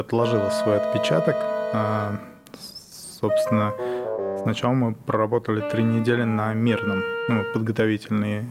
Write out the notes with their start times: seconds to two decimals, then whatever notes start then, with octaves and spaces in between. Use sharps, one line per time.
0.20 A3 B4 D#5
3.29 D#5
3.46 C5
3.79 B2
4.05 A2
4.18 G2
5.59 D4
6.13 G#3
6.67 A#4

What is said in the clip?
отложило свой отпечаток. А, собственно, сначала мы проработали три недели на Мирном. Ну, подготовительные